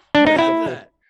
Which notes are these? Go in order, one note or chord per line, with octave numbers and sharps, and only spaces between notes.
D4
D#4
E4